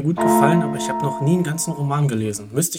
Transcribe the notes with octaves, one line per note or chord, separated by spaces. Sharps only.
A3 F4 E5 A#5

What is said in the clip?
gut gefallen, aber ich habe noch nie einen ganzen Roman gelesen. Müsste